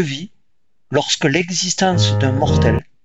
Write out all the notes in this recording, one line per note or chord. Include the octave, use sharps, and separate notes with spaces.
G#2
F1 D#3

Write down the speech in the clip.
vie lorsque l'existence d'un mortel